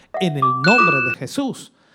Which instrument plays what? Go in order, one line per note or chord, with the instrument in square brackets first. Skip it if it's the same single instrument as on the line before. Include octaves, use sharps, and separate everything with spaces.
[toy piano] E5 F#5
D6
[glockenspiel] F#6 E7
[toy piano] F4 A4 D6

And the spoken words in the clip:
en el nombre de Jesús.